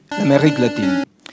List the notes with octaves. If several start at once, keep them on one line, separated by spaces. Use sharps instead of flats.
D4
D4
C#4